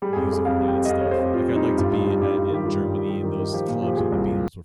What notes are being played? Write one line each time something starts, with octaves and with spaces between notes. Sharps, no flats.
G3 G#4
F2 G#4
G4
F2 G#4
F2 F5
G3
G5
F2
D#5
F2 F5
F2 C#5
C5
F2 G4
F2 F4
G3
D#4
G3
G2 F4
G3 D#4
G3 F4
G2 G4
G2 F4
D#3 G4
G3 F4
G2
G3
G3
D#3
D#3
F3 G4
A#2
F3 G4
F3 G#4
C2